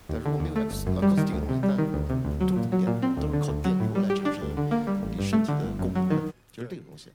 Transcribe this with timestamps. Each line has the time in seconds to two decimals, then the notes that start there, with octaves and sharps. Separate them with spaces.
0.09 D#2
0.26 D3
0.40 D#2
0.56 A3
0.71 G1
0.87 F#2
1.02 G3
1.18 D#3
1.32 D2
1.49 C3
1.63 G3
1.78 D#3
1.94 D2
2.10 C3
2.25 D2
2.41 F#3
2.56 A#2
2.72 F#3
2.87 A#2
3.02 C4
3.17 D2
3.33 D3
3.48 D2
3.65 F#3
3.80 A2
3.95 G3
4.10 G4
4.25 D4
4.42 D2
4.57 D3
4.71 A#3
4.87 G3
5.03 A1
5.19 G2
5.33 A3
5.48 D3
5.64 G1
5.79 F#2
5.95 F#3
6.10 D#3